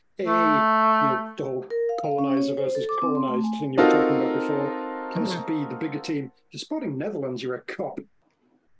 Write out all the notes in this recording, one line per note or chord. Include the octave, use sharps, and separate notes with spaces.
A3
A#4
F5
F5
C#4
C#5
C5
A4
D6
C4
C6
A3
G#5
C4 D#4 F4 F#4 A4 A#4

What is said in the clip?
a you know the whole colonizer versus colonized thing you were talking about before, plus Mhm. B the bigger team. If you're supporting Netherlands, you're a cop.